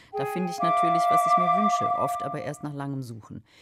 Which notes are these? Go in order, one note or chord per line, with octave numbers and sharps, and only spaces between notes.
G#4 G5
E5 F5 D6